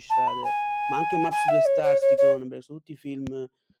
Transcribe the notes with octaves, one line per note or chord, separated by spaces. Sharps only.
A5
B5
G#5
G#5
E5
C#5
C#5
C#5
C#5